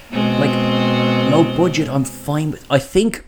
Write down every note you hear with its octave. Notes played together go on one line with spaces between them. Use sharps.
B2 G#3 C4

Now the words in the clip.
like low budget i'm fine with i think